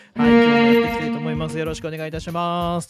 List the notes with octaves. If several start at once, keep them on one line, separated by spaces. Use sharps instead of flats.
A#3